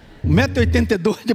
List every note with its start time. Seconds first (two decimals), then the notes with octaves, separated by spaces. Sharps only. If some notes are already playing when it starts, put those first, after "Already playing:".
0.24 E2
0.34 F#2
0.59 E2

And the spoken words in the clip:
1,82m de.